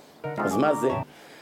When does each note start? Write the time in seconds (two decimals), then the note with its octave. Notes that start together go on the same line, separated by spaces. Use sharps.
0.24 D3 D#4 A#4 F#5
0.38 G#2 G#3 A3 C4 D#4 F4 F6
0.51 G#4 G#5 C#6 D6
0.65 G5 A#5
0.90 E2 A2 C#3 C#5 E5 G5 A5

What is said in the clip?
אז מה זה?